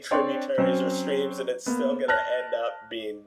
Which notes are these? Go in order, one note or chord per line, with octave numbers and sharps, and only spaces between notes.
C4 D4 C#5 D5 G5 C6
F#3 C4 C#4 C5
A#3 B3
A5 F6 F#6 A#6